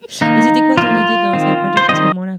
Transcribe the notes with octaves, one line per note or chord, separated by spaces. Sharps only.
D#3 A#3 D#4
F3 A#3 F4
D#3 C4
C5
D#3 G3 C4 D#5